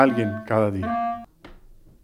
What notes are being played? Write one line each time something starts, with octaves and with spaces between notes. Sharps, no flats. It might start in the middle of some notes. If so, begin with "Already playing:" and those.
A3
A3
A#3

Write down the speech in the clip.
alguien cada día.